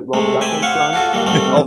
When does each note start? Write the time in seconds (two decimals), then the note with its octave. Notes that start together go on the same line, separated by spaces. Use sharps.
0.13 C3 G#3 A3
0.41 C5 D5 E5 G5 G#5
0.62 C#5 F5 F#5 C#6
0.93 D4 F4 F#4 A4
1.13 D#3 G3 A#3
1.27 D#3 G3 A3 C4 D5